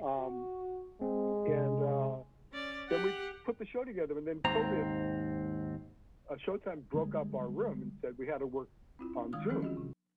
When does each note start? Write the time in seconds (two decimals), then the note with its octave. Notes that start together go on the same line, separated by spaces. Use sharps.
0.18 F#4
1.02 G#3 C4
1.48 C3
2.52 C#4 D5
2.89 G4 F#5
4.45 D#2 G#2 C4 A#5
6.94 D3 G3 G#3 A#3
8.99 C4 E4 F4
9.14 D4
9.33 D#3 G#3 F5 D#6 F6
9.49 E3 F3 G3 C4 C#4 G#4
9.62 F4 F#4 D#5
9.77 C3